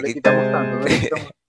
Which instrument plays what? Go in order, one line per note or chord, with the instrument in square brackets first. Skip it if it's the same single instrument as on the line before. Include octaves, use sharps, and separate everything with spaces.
[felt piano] C3 G#3 C5 G#6 A6 D#7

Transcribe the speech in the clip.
le quitamos tanto, no le quitamos